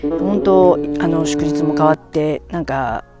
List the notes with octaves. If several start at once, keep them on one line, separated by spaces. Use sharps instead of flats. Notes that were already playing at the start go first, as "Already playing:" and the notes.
D3
E3
D3
C#3
B2
C#3
D3
D3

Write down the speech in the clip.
本当あの祝日も変わってなんか、